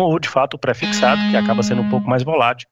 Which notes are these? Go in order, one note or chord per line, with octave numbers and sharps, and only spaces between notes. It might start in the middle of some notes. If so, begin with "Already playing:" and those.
G#3 G#5